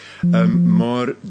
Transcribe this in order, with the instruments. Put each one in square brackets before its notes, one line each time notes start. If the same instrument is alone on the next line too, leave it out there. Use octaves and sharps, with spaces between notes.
[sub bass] F3
F3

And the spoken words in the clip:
Ehm um, maar